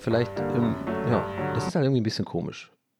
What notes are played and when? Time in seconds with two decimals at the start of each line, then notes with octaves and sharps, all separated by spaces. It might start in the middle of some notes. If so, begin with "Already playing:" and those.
0.11 G2
0.36 D3 G3 A#3
0.62 F#2
0.87 F#3 A3
1.12 G2
1.38 D3 F#3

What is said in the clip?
vielleicht, ähm, ja, das ist halt irgendwie ein bisschen komisch.